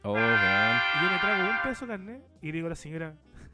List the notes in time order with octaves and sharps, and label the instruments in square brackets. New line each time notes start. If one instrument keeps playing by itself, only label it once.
[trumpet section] G3 D4 F4 G4 F5 G5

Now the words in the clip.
Oh, weón. Y yo me trago un pedazo de carne y le digo a la señora,